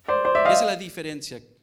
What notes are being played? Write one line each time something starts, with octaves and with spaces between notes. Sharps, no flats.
C5 D5
C5 D5
D5 E5
D#5 F5